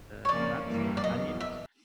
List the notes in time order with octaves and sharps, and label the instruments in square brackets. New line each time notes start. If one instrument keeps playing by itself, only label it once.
[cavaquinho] C#5
[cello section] F2 C#3 F3 A#3 C#4 [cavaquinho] D5
[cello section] G2 E3 G3 A#3
[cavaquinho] D5
[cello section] E2 B2 F#3 [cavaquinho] D#5
[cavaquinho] E5